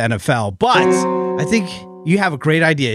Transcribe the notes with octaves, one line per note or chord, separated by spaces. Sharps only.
F#3 C4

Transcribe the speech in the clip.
NFL, but I think you have a great idea